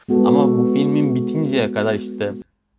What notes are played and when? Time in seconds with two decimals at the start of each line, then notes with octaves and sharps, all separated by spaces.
0.09 G#3 B3 F#4 A4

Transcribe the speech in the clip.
Ama bu filmin bitinceye kadar işte